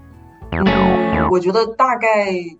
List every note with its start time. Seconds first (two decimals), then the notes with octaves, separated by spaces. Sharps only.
0.52 E2
0.67 F#1 A3 C#4
1.12 D#2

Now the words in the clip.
嗯，我觉得大概